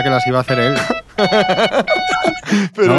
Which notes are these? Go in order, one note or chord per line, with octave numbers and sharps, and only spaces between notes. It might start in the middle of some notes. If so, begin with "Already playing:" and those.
Already playing: F#5
E5
F#5
F#5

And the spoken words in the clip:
a que las iba a hacer él. Pero No.